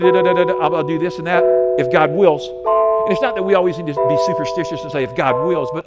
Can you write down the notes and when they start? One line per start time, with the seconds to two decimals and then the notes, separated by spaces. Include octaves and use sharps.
0.01 F#4 B4 F#5 B5
1.32 F#4 B4 E5
2.65 A4 E5 A5 C6
3.96 G4 B4 E5 B5
5.28 B4 D#5 A5 C6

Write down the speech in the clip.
to I'll do this and that if God wills. And it's not that we always need to be superstitious and say if God wills, but